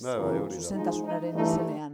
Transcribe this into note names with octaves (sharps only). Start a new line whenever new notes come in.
F2 C#3 E3 A#3
G#2 F3 G#3 D#4
D#4
G2 E3 A3 D#4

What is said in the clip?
Bai, bai, hori da. Zuzentasunaren izenean.